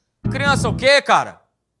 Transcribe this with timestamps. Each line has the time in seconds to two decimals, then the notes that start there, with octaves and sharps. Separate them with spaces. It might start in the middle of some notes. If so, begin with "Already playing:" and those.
0.25 A#1 A#2 G#3
0.45 B1 E2 A2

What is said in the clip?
Criança o quê, cara?